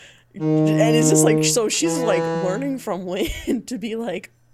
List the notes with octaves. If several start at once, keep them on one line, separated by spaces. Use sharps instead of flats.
D#3
E3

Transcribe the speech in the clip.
And it's just like, so she's like learning from Wayne to be like